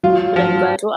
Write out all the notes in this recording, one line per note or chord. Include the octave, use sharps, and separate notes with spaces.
F#3 F4
F3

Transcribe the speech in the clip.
brand baru